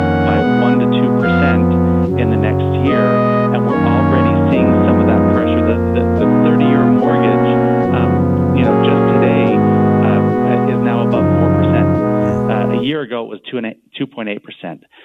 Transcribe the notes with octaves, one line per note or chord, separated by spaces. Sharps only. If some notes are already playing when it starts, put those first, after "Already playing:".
Already playing: F2 D#3 A#3 C#4 F#5
B2 G#3 B3
F2 F3 B3 F5
F#2 C#3 F#3
B2 G#3 B3 D#5
F#2 D#3 A#3 C#4 C#5
F#2 F3 G#3 B3 D#4
F2 F3 A#3
B2 G#3 B3 D#4
F4
B2 A#3 C#4 F#4
F#2 C#3 F3 B3
A#2 F#3 A#3 C#4 G#4
G#2 D#3 G#3 B3 F#4
B2 G#3 B3
F#2 C#3 F3 D#4
B2 G#3 B3